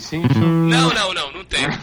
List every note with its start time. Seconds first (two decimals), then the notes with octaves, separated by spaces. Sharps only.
0.24 B2
0.30 C#3
0.36 A2
0.41 E3